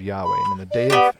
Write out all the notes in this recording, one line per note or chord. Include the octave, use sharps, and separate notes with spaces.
B5
D5
B3 G4 D5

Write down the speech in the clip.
Yahweh, and in the day of